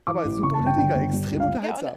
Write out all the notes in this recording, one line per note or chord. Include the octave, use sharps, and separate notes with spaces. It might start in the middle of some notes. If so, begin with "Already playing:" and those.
E3 D6
A1
C#3 C#6
A5
G1
G5
D3 G5
G1
G3
C#2
F5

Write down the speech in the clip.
aber super Politiker, extrem Ja, unterhaltsam.